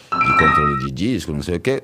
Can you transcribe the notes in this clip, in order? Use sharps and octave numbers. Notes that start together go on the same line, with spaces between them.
E6
D7
E6
A#6
D#6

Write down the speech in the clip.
de controle de disco, não sei o quê.